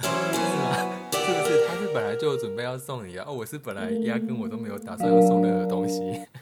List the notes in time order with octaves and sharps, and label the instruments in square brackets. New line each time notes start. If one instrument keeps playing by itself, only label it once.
[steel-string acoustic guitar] E3 F#3 C#4 E4 C5 C#5
F#3 B3 G#5
G4 A4 D5 F#5 G5
A#4
[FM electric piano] A3 A#3
[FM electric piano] F#3 D4 [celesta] A#4 F5